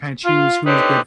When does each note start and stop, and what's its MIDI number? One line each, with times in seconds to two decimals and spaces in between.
0.24 0.58 65
0.66 1.02 50
0.66 1.02 60
0.66 1.02 63
0.66 1.02 67
0.66 1.02 71
0.66 1.02 73